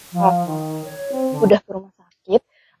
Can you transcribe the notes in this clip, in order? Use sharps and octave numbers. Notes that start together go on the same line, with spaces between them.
F3
D#3
C#5
C4
D3